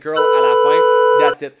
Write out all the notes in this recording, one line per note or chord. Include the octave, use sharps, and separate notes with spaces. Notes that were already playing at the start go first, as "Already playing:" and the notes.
A4 B4 B5